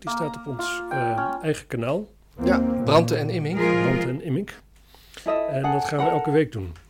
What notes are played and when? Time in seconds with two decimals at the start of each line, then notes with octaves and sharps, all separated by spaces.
0.07 A#3
0.22 A#5
0.59 F4
0.91 G5
1.18 C#4
2.37 D#2 A#3 C4
2.78 A#2
3.54 F3 G#3 F4 G#4 A#4
5.26 E4 A4 D#5 E5
5.64 G#4 A4 F#5
5.99 A4 A#4 F#5 B5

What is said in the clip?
Die staat op ons eh, eigen kanaal, ja, Brandte en Immink. Brand en Immink. En dat gaan we elke week doen.